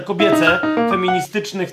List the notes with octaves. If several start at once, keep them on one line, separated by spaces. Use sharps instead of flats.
E4
D#4
F6
D#4
A#3
D6
F#5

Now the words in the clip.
kobiece, feministycznych,